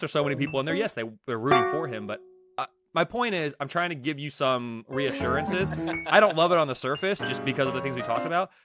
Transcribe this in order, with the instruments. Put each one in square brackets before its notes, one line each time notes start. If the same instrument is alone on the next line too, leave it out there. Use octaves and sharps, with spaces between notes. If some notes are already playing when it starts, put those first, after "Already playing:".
[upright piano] C5
D#3
E7
C#4
[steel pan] F#4 F5 D6
[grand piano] C5
C#4
F1
G5
G3
D#2
E3
C#7
[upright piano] F7
G2 B2 G3 G#3 G6 F#7
F2 C#5
B1 D#5
C4 D4 F4 C5